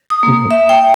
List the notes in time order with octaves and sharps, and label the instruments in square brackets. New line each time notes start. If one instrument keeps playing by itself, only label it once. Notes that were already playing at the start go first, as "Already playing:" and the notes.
[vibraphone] D#6
A#3
E5
G5